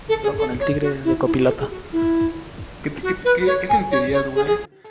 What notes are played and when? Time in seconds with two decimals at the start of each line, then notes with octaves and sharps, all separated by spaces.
0.09 A4
0.23 G#4
0.38 A4
0.60 C#5
0.82 F#4
1.04 E4
1.26 E4
1.38 F#4
1.48 A4
1.59 G#4
1.70 F#4
1.92 E4
3.03 F#4
3.25 B4
3.47 C#5
3.69 G#5
3.91 C#5
4.13 C#5
4.36 G#4
4.47 G#4